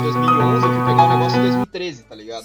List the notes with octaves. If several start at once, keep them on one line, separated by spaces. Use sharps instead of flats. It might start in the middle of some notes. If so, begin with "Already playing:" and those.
Already playing: B2 C#6
B3
D#6
B2
B3 C#6
B2
G#5
B2
B3